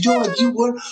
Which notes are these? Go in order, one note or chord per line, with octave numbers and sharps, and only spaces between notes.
F5
D#5
C#5
C5